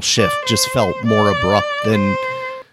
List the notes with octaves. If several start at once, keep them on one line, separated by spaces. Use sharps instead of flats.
D5
C5
D5
C5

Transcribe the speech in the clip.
shift just felt more abrupt than